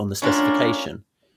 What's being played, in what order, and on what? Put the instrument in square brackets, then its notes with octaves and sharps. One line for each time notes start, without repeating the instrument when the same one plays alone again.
[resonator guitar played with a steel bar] A2 D4 [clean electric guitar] C#4 F4 A#4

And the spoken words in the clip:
on the specification?